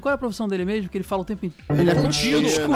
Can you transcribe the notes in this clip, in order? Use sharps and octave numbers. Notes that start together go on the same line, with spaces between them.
D3
F3
D#3
D3